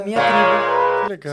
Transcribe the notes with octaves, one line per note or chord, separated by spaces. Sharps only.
A#2 G#3 C#5 F5
B4